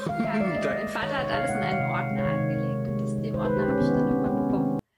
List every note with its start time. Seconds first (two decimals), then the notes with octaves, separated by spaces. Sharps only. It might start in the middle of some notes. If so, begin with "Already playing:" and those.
Already playing: G#3
0.09 D#3 F5
0.25 D#3 E5
0.40 G#3 D5
0.56 G#3 D#5
0.72 D#3
0.87 D#3
1.02 D#3 C#5
1.18 C3 C#5
1.33 C3 F5
1.48 G#3 F#5
1.64 D#3
1.72 F5
1.80 C3
1.95 C3
2.11 G#3
2.18 C#5
2.25 D#3
2.41 C3
2.57 C3
2.72 G#3
2.88 G#3
3.02 G#3
3.18 D#3
3.34 D#3 C5
3.45 B4
3.49 G#3
3.57 G4
3.64 G#3 C#4
3.80 D#3 B3
3.95 D#3 B3
4.10 G#3 C4
4.26 G#3 C#4
4.42 D#3
4.50 C4
4.57 D#3